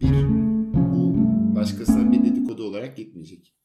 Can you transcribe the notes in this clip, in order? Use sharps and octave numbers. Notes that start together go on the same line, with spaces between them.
F#1 D#2 C#3
A3
C3 F3 C#4
G2 A3
A3 B3 C#4